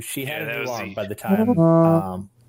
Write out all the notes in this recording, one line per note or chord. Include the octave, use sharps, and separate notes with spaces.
G3
A3
B3
E3